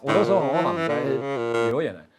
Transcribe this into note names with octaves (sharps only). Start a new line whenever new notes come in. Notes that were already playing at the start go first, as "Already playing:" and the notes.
A2
A#2
C#3
E3
F3
E3
D3
A#2
C#3
A#2
A#2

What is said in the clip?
我都说我满在留言了，